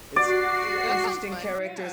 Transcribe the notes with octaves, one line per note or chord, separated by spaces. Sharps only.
F#4 D5 C7